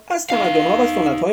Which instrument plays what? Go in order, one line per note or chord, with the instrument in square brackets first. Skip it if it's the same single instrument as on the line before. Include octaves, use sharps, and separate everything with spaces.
[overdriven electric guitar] D#4 F5